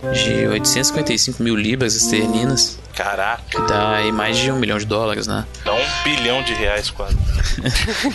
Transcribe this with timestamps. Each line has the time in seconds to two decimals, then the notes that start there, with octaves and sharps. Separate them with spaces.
0.03 C3 C5
0.57 D4
0.94 D#4 D5
2.00 A#3 F4
3.54 F4 A4 A#5 D#6 E6
4.27 A#3 C5 G#5
5.67 F4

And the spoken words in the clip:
De 855 mil libras esterlinas. Caraca. Dá aí mais de um milhão de dólares, né? Dá um bilhão de reais quase.